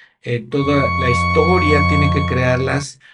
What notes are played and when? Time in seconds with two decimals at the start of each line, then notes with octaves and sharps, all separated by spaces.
0.58 F2 C#6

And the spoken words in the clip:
eh, toda la historia tiene que crearlas.